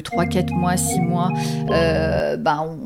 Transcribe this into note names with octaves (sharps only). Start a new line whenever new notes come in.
F2 D#3 A#3 F5
G#5
C3 D#3 A#3 F#5
G#5
D#2 C#3 F#3 A#3 C6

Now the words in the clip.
3, 4 mois, 6 mois, euh, ben,